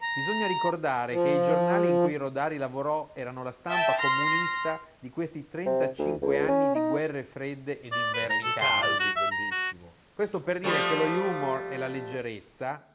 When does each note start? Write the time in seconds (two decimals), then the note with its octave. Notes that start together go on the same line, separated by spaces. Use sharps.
0.01 A#5
1.11 F3
3.71 E5 G5 A5
3.99 C6 F6 A#6
5.66 C3
5.99 D2
6.22 C#2
6.48 C#4
6.75 D#4
7.92 D5
8.14 B4
8.30 A#5
8.44 A4
8.61 C6
8.82 D5
9.00 F#4
9.16 E5
9.32 A#5
9.51 F#4
10.64 F3 G3 A3